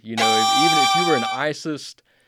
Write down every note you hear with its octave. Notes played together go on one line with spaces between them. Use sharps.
G5 D6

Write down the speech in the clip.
You know, if, even if you were an ISIS